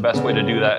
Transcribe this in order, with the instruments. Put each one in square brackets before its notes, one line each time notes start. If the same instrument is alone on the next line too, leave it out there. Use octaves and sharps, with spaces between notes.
[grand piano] C#3 [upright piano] B3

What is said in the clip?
best way to do that